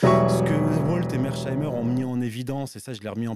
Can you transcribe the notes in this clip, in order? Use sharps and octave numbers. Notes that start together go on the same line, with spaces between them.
E1 F#3 G3 E5 C#6